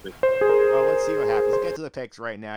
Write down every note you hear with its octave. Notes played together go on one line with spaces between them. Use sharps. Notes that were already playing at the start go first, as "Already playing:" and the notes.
C5
G#4
A#4
C5